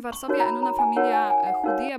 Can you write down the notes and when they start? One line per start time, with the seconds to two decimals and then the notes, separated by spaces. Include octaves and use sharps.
0.12 C#6
0.28 D#4 F#4 A#4 C#5
0.40 A#5
0.45 B5
0.62 A#5
0.79 G#5
0.96 D#4 F#4 A#4 C#5 F#5
1.13 G#5
1.30 G#5
1.47 F#5
1.64 D#4 F#4 A#4 C#5 F5